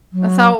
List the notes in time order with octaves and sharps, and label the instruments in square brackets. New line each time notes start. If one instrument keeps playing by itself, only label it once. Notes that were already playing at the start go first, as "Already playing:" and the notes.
[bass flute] F#3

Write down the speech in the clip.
þá